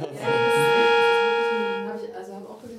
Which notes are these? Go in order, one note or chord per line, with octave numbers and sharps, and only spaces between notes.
A#4 G#5